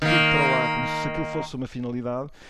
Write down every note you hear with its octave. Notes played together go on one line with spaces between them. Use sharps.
D#3 A#3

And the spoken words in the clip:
tudo para lá como se aquilo fosse uma finalidade.